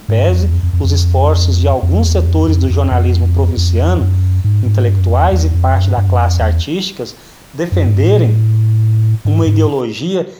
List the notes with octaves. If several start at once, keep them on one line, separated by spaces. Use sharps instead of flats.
G#2
G2
F2
E2
F2
F2
F2
F2
F2
E2
F2
F2
F2
F2
F2
F#2
G#2
G#2
G2
F#2
F2
E2
E2
F2
F#2
G2
G2
F#2
F2
E2
F#2
G#2
G2
A2
A#2
A2
G#2
G#2